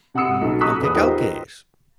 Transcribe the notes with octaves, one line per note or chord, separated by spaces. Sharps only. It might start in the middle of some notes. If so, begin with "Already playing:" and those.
C3 F#5 D#6 E6 C#7
B1 C#3
A#5 C#6 D#6 E6 F#6 B6
E2 B4 D#6
D#4 F4 G4 A#4 C5 D#5